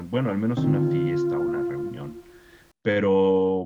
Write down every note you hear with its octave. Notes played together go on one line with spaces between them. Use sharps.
D3 D#3 C4 F4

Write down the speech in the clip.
en, bueno, al menos una fiesta, una reunión. Pero